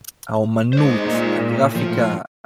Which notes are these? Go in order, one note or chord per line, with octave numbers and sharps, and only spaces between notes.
G#3 D#4 C5 D5
A#2
A2
F3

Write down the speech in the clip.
האומנות, הגרפיקה,